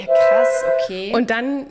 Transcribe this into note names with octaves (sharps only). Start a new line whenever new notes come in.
B4 C5 E5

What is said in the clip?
Ja, krass, okay. Und dann